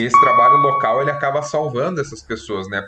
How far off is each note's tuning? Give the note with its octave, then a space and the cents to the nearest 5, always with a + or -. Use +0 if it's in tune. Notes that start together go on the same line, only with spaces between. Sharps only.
C#6 +20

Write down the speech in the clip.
esse trabalho local ele acaba salvando essas pessoas, né?